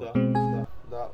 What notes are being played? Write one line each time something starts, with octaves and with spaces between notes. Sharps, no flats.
B2 G#3 C4
G#4 G#5